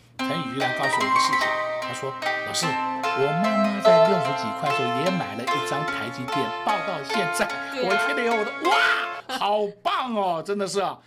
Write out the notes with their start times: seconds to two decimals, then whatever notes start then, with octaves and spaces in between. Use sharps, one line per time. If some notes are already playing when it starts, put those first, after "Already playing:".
0.19 C4
0.60 D#4 G4
0.83 A#5
0.93 B5
1.00 C4 C6
1.16 C#6
1.24 C6
1.33 B5
1.41 D#4 G4 A#5
1.82 C4
2.22 D#4 G4
2.63 C4 A5
3.03 F4 A4 F5
3.44 C4 E5
3.64 D#5
3.85 F4 A4 E5
4.05 F5
4.25 C4
4.66 F4 A4
5.06 C4
5.47 F4 A4
5.88 C#4
6.28 F4 A4
6.69 C#4 D#5
7.09 F4 A4
7.50 C#4
7.90 F4 A4
8.31 C#4 C#5
8.65 C5
8.71 F4 A4 C#5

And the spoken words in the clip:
陈宇居然告诉我一个事情，他说：“老师，我妈妈在六十几块的时候也买了一张台积电，抱到现在， 啊、我听了以后，我都哇，好棒哦，真的是，